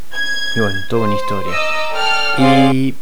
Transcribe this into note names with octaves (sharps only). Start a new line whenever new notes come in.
G#6
C5
D#5 A#5 D6 E6
A4 D5 G5 F6
C4 C#4 G#4 D5 F5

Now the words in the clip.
Y bueno, toda una historia. Y